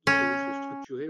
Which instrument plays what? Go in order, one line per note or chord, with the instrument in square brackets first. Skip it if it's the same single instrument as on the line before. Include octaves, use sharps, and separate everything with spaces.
[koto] C#4